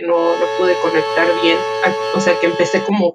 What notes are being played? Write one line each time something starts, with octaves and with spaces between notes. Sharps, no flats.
A4 C#5